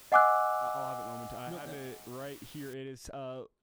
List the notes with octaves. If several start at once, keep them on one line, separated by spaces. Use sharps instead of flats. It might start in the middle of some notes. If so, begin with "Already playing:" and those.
D#5 F#5 G#5 D6 E6 F#6